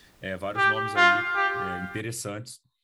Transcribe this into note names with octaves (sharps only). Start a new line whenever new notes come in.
G4
F4
G4